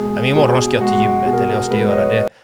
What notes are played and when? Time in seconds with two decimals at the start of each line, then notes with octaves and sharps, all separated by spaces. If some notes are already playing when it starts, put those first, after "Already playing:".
Already playing: B2 G#3 G#4
0.36 B2 G#4
0.80 G#3 F#4
1.25 B2 G#4
1.33 A#4
1.41 G#4
1.49 A#4
1.71 G#3 B4
1.89 D#5
1.93 C#5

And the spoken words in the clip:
Men imorgon ska jag till gymmet eller jag ska göra det.